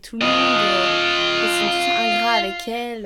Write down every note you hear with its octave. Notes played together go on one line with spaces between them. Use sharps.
F4 D#5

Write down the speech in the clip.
tout le monde. euh, ils sont tous ingrats avec elle.